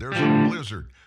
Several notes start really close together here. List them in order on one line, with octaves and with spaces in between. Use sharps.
G3 F3 D3 A2